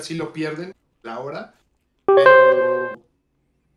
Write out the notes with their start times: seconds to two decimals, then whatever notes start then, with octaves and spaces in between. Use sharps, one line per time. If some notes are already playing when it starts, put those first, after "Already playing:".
2.08 G4
2.17 C#5
2.26 C5